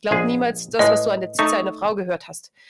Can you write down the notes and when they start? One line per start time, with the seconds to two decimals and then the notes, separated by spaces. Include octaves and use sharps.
0.11 A#1 G#3 G#4
0.79 A2 G#3 B4 D#5
1.39 A3 D#4 A4 C#6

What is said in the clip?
Glaub niemals das, was du an der Zitze einer Frau gehört hast.